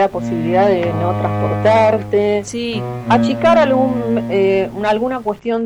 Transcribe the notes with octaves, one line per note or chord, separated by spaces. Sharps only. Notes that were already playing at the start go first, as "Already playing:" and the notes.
A#2
G#2
B2
A#2
A#2